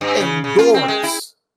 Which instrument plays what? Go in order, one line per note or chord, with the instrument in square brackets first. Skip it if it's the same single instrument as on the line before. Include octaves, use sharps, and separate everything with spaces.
[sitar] G2
C#3
C#3
F4
C4
G#3
E4